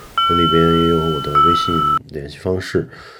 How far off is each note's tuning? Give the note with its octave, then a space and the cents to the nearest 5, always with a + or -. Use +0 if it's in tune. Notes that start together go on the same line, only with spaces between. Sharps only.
E6 +40
E6 -5